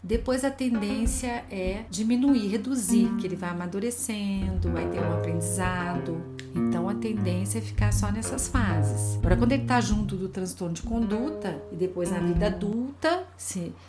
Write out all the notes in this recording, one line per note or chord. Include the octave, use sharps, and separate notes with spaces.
C4
C#4
C4
C4
C#4
C4
A#3
G3
G2
F2
F2
E2
F2
G2
G#2
C3
C#3
C3
A#2
G#2
G#2
G2
E2
F2
F2
G2
G#2
G#2
A#2
C#3
A#3
G#3
G3
G#3
G3
F3
F3